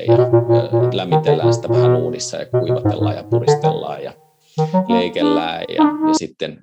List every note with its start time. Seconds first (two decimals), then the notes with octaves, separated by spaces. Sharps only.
0.08 A#2
0.18 B2
0.33 A#2
0.49 A#2
0.72 A#2
0.80 B2
1.12 D#3
1.28 D3
1.43 A#2
1.69 A#2
1.75 B2
2.54 B2
2.69 B2
2.85 G#2
3.00 G#2
3.32 A#2
3.47 D3
3.64 D#3
4.58 D#3
4.74 F#3
4.89 A#3
5.20 D4
5.79 D#4
5.84 D4
6.00 D#4